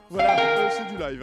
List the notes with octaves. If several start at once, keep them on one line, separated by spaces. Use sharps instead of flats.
F5
G5
A#4